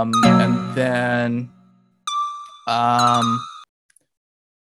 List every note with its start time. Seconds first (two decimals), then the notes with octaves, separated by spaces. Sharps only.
0.13 D#6
0.23 B2 F#3 A#3 E6
2.07 D6
2.99 E6
3.07 D#6
3.14 D6
3.22 D#6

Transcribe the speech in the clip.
um and then um